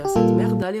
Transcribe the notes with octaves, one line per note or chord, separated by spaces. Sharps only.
G4
A#2 G3 A#3 F4 A4